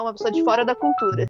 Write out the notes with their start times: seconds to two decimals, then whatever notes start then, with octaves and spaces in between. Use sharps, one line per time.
0.21 G#4
0.34 E4
0.48 A#5
0.61 A4
0.82 F#5
0.98 E6
1.12 A#2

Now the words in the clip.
Uma pessoa de fora da cultura.